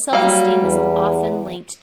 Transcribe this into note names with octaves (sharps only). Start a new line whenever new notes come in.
F#3 G3 A#3 F5
E2